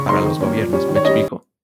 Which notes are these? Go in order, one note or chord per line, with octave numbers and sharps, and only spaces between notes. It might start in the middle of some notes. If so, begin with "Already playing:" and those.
Already playing: C#3 C#6
G#3 C4 D#4 C6
D#3
A#3 C#4
A#2
G3 C#4
D#3
C#5
G3 C#4 D#5